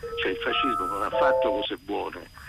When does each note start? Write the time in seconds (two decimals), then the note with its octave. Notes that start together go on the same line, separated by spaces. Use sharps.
0.03 A#4
0.49 F5 D#6 E6
1.12 C5 C#5 E5 A5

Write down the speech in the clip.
Cioè il fascismo non ha fatto cose buone,